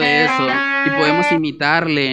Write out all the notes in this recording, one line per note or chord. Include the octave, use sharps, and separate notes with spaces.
B3
C4
C4
C#4
D4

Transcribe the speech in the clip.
de eso y podemos imitarle